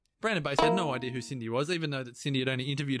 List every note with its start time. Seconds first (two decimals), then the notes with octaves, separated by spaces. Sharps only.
0.59 A#3 E4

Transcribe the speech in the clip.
Brandon Bays had no idea who Cyndi was, even though that Cyndi had only interviewed